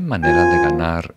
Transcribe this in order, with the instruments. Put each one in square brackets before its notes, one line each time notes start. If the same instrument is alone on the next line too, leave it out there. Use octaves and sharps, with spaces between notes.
[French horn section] F#2 F3 F4 [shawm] G#5